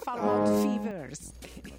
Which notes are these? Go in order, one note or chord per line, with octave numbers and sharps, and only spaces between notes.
G#2 G#3